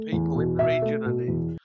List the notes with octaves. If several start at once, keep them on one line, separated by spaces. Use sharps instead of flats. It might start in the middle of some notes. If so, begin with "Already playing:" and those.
Already playing: A3
E2
B2
B2 E5
A3
B2
E2